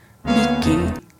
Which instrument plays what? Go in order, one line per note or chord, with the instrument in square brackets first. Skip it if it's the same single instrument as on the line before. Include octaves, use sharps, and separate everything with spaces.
[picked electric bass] D2 F#3 A#3 [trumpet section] G#3 C#4 F5 [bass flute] B3
[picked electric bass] F1 E2 C#3 [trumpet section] A3 D#4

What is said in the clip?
미끼,